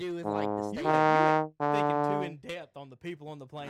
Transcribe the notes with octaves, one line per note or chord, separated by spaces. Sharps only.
G#2
D#3
D3